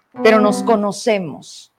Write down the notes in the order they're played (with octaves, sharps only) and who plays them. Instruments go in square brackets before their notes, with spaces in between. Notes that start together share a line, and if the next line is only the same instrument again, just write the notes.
[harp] B2 [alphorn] B3
[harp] G3 C4